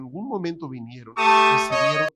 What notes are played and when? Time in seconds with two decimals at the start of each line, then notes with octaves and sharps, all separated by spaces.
1.18 A3 G4 A5 C#6 D#6
1.71 C#5 D#5